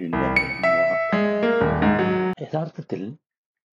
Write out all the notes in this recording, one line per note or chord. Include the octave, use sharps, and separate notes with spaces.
C2
C#7
E5
G#3
A#3
D#1
G#2
F#3